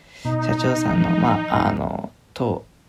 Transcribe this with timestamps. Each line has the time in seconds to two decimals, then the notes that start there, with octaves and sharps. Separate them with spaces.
0.25 B2 D#4
0.92 E3 F3